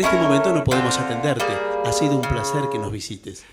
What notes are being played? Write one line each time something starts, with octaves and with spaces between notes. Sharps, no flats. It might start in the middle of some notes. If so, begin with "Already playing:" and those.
A3 C#4 E4 A#4
D3 C4 F4 G5
G3 A#3 G#4
C#3